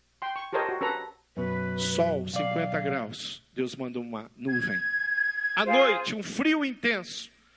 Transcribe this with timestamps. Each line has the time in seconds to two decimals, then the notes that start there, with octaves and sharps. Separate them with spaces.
0.22 G5 C6
0.36 C#6
0.53 G4 A4 A#4 C5 C#5 D#5
0.69 F#4
0.81 C#4 A4 B4 A#5
1.37 F#2 B2 B4
2.34 B1 D5 F5
4.47 G#6
5.66 F4 G#4 C5